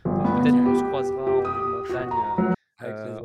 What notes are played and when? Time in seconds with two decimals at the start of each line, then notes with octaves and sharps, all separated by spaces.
0.05 G1
0.24 B3
0.66 G4
1.27 G4
1.45 D#6
1.89 F#4
2.11 A#5
2.38 F#3